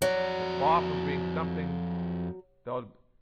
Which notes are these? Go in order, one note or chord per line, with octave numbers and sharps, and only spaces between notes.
F2 F#3 D5